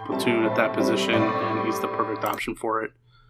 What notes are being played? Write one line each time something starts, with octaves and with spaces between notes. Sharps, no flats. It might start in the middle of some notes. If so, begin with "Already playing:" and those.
Already playing: A2 G5 C6
G3 C4 E5 A5
A2 C5 E5
G3 C4
A2 D5